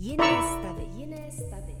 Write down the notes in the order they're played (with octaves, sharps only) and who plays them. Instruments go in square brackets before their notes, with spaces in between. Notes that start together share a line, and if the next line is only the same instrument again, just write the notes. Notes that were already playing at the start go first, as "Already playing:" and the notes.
[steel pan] E4 D5 A#5 B5 C#6 E6